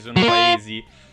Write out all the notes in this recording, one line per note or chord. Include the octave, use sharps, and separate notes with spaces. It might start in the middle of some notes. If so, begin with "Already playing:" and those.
F#3
A#3
F4